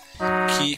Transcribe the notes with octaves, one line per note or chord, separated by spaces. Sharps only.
F#3 D#4